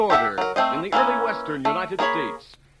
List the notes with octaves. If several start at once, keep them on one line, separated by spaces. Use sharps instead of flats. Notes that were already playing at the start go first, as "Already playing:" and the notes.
G4 A4 E5 F#5
F#3 A#4
A3 C4 C5 D#5
E3 A#3 C#4 G#5
A3
A#3 D#4 G#4 C#5 B5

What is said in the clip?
order in the early western United States.